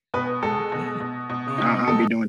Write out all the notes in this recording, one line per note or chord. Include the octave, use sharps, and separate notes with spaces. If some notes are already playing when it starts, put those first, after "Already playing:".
B2 B4
G#3 A4
B2
B2
B2
D#4
B2 A4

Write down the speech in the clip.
Okay. I, I don't Um, be doing